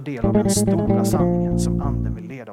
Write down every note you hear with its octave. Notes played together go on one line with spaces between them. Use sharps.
A2 G3
G#3
G3
A2 G#3
G3
G#3
A2 G3
F#3
A#1 F3
A#1
A#1